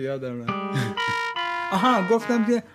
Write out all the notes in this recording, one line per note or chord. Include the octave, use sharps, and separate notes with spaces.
G3 G#3 D5
A#4 B5
F4 B5
A#4
G#3